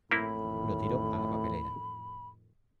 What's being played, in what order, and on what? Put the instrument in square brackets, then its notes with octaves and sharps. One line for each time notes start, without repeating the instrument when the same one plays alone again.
[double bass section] A1 F2 D#3 [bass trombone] A2 [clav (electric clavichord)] A#3 C4 E4 [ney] B5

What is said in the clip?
Lo tiro a la papelera.